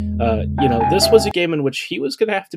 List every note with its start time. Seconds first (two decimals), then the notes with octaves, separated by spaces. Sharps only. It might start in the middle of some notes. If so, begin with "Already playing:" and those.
Already playing: E2 G#3
0.14 E2
0.37 C#3
0.58 E2 G5
0.80 E2 G#5
1.02 E2 E5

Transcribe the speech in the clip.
uh, you know, this was a game in which he was going to have to